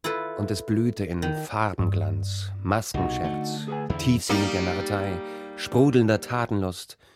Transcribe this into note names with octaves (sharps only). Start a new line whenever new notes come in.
E4 F4 A4 B4
D#3
G2
C2 B2 D#4 F#4
D3 A3
G#4 B4 G#5
E2 D3 E4
G3 A#3 D#4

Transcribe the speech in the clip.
Und es blühte in Farbenglanz, Maskenscherz, tiefsinniger Narrtei, sprudelnder Tatenlust,